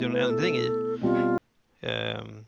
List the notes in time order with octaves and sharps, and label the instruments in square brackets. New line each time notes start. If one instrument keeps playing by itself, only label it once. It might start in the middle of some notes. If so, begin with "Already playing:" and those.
Already playing: [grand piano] B2 A3 E4
[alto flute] B4
A4
[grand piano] B2 G3 C4 [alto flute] F4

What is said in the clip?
gör en ändring i. Eh,